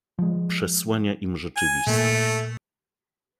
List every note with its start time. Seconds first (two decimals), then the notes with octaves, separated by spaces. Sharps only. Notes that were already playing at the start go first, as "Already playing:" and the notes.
0.19 F3 G#3
1.57 G#5
1.87 A#2 A3 A#3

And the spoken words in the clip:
przesłania im rzeczywistość.